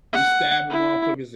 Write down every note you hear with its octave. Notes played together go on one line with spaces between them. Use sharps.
F#5
E4